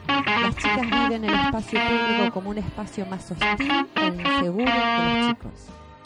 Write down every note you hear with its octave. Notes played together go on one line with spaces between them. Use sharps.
C#4
G#3
A#3
G#3
C#4
D#4
C#4
A#3
G#3
C#4
D#4
C#4
A#3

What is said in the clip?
Las chicas viven el espacio público como un espacio más hostil e inseguro que los chicos.